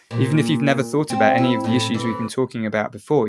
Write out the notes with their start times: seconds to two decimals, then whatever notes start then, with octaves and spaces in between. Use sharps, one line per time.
0.11 A#2
1.10 C4
1.38 E4
1.64 A2
1.94 E3